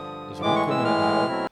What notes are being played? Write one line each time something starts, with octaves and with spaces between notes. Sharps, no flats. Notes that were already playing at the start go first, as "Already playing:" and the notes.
Already playing: G2 D3 F3 D#6
A2 E3 G#3 D6
C#6
E6
F6
B2 F#3 A3 C4 E4